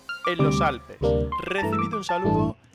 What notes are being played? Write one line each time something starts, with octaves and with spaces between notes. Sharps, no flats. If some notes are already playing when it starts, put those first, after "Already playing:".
F6
D6
D2 C3 G3 D6
D2 C3 G3 A#3 D4
C6
D6
A5
G2 E3 A3 A#5
E6
D6
D6
A5
A1 G2 E3 A3 D4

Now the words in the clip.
en los Alpes. Recibido un saludo